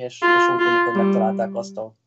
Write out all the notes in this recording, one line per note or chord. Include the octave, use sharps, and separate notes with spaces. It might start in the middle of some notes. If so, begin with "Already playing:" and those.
F4
F4
G3